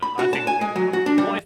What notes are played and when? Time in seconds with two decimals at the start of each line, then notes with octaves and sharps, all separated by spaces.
0.02 B5
0.19 F#4
0.33 A5
0.47 G#5
0.61 G#3
0.76 F#3
0.93 F#4
1.06 D4
1.18 G3